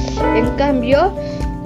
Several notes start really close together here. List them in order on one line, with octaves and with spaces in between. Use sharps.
A4 D#4 B4